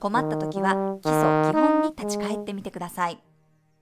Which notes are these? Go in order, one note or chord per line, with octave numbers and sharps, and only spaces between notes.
D#3
G3
D#3
D#4
G#3